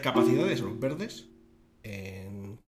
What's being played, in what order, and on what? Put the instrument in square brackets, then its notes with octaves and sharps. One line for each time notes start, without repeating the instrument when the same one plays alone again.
[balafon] A#3 E4 F#4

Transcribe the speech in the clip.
capacidades, los verdes, en